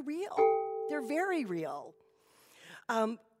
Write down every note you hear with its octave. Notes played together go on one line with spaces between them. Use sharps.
G4 A4 G5 G#5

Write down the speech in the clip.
real. They're very real. Um,